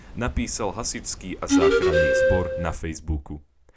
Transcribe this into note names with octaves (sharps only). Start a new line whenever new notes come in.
C#4
G4
A#4
F#4
C5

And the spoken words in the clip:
napísal hasičský a záchranný zbor na Facebooku.